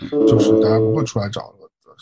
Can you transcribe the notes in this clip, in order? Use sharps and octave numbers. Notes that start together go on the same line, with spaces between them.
D3
A2
C#3
G#2
A2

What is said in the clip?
就是大家不会出来找乐子。